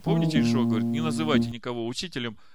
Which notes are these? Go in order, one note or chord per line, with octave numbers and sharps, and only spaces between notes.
E3
D#3
A#2
A#2